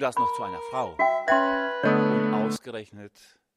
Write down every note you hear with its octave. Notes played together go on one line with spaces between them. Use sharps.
A#4 B5
F#4 E5 G5
C#4 B4 E5 G5 C6 G#6
D3 A3 B3 C#5 D#5 D#6